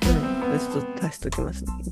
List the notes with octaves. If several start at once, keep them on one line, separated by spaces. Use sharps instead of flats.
B3
C4
B3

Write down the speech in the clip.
うんうん。ちょっと足しときますね。